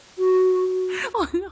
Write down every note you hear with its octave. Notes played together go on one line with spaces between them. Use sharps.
F#4